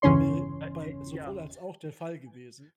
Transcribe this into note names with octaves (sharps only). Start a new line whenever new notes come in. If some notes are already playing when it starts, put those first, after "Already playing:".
G1 E2 C#3 C#4 C#5 C6